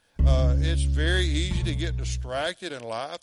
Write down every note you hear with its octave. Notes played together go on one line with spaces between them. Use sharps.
C#2
B1